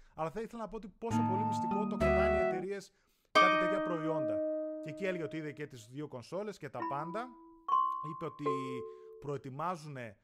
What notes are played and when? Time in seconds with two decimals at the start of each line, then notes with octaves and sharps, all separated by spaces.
1.11 A2 D#3 A#3 D#4 A5
1.71 G3 D#6
2.00 D2 G3 F#4 D#5 E5
3.35 D#4 D#5 D6
6.80 E4 B5
7.68 C6 C#6
8.46 F#4 A4